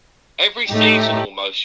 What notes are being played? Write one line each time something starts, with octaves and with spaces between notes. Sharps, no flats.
A2 A3 D#4 G4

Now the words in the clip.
every season almost.